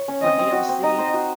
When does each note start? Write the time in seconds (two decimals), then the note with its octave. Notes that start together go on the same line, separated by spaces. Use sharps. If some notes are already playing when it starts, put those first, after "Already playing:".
Already playing: C#5
0.08 C#4
0.22 C4 D#5
0.38 C4
0.52 F#4
0.69 C4
0.83 D#4 D#5
0.99 C5
1.14 F#4